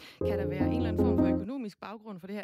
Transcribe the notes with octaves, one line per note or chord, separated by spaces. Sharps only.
F2 G#4 C5
D3
F2 C4 D#4
F2
F2 G#3 C4
F2 C4 D#4